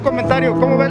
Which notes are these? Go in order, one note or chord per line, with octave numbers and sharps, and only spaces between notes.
E4
E3
E4
E3
A#3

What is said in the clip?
comentario. ¿Cómo ves